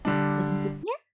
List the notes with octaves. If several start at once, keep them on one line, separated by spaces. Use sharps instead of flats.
D3 G3 D4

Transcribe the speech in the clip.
Bentuknya